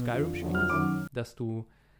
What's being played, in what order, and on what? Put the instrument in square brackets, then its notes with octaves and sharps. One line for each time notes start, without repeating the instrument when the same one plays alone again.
[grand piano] F2 D3 F3
F2 D3 F#3
F6
F#2 D#3 F#3 D6